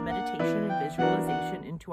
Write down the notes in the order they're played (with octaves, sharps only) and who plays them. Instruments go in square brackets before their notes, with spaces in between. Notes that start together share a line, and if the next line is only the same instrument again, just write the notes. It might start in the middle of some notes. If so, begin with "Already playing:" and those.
Already playing: [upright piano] A#3 D4 A#4 D5
[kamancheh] F#5
[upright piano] E3 B3 E4 B4 D5
[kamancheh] G5
[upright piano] E3 B3 D4 F#4 A#4 [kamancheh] F#5
[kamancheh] F#5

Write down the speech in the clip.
meditation and visualization into